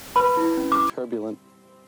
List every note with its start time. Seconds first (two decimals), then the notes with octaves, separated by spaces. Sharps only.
0.16 B4 B5
0.37 E4
0.57 C#4
0.72 D6